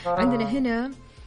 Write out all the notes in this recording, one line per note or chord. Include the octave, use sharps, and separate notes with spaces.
F3
F#3
C#3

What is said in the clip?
عندنا هنا